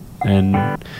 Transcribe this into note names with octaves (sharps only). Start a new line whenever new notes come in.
F#5
D3 G3 B3 G5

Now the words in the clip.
and